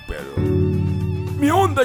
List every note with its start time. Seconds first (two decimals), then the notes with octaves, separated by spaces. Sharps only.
0.37 F#2 A2 D3 F#3
1.48 G2